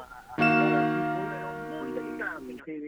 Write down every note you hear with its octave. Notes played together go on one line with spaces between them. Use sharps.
D#3 A#3 F#4 F5 E7